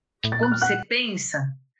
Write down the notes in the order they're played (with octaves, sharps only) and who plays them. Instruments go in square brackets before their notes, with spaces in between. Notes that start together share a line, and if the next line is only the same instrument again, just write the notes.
[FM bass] A2
[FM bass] A#2 [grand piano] A6
[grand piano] F#6
F6
F#5 F#6